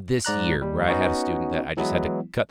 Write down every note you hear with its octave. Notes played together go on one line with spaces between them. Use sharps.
G#2 D5 A#5 F#6
D#2 G3
B3 C#4 D#4 F#4
E3 F#3 G#3 B3 E4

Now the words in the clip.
this year where I had a student that I just had to cut